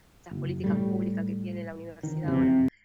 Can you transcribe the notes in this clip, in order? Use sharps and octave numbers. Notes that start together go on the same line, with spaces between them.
F#1
A2 G3
D#3
F#1 F2 C3